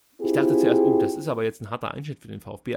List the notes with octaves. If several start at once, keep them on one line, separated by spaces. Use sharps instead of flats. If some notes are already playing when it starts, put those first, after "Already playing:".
C4 E4 F4 G4 G#4